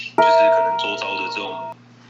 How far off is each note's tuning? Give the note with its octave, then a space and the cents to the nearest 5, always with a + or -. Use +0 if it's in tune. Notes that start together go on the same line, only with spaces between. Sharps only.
A#4 +5 E5 +0